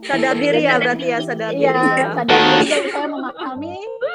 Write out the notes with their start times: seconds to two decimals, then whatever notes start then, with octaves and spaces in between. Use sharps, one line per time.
0.13 E3
2.30 D#2 D#3 A3 F#4 A4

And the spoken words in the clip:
sadar diri ya berarti ya sadar Iya, diri ya sadar diri dan saya memahami